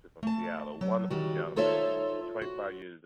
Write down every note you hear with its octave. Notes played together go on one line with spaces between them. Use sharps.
A3 A5
F#3
D#3 G3 F#4
D#4 F4 A4 C5 C#5 E5
F#4